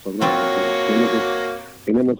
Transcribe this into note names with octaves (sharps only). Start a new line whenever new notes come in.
F#3 A#3 C4 F4 F#4 C#5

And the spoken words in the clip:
sobre eso. Bueno, tenemos, tenemos